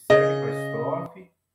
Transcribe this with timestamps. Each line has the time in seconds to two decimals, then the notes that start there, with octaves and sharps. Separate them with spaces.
0.10 C#3 D#5